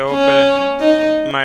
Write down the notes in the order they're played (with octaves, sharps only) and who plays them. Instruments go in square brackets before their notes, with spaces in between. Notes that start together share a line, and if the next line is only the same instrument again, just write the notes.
[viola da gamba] C#4
D#4